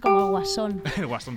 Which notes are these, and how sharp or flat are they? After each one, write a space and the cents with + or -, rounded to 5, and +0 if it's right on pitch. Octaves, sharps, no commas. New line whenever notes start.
G4 +0 G5 +0 D6 +25